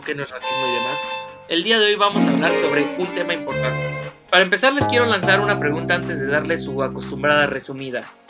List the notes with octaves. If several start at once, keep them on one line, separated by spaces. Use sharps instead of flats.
C5 A5
F3 A3 A#3 C4 C#4 D#4
C#4 G#4 A#4 C5 D5
C#4 D4
G3 D4
D2 C5
G#2
C2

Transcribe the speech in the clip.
qué no es racismo y demás. El día de hoy vamos a hablar sobre un tema importante. Para empezar les quiero lanzar una pregunta antes de darle su acostumbrada resumida.